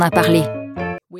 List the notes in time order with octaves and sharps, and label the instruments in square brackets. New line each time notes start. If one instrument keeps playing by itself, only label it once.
[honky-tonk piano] A2 A4 [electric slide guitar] D#5
[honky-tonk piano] C#4
[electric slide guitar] F2 A4 [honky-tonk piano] F4 C#5 D7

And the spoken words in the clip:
a parlé.